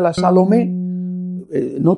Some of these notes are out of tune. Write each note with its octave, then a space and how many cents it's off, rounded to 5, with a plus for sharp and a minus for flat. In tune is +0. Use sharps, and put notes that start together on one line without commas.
F#3 -40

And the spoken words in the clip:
la Salomé, eh, no